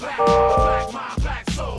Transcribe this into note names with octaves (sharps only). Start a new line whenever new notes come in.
A#4 D5 G5 A#5 D6
A4 C5 D#5 G5 D6